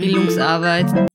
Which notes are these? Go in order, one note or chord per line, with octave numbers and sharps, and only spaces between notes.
E4 D#6 C#7
A4
D#6
G6 A#6
D3 F#3 A#3
F#3 G3 E4 C5 E5